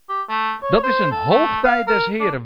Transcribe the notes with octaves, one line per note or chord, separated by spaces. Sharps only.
G4
A3
C#5
C5
A4
A3
F5
A#4
D4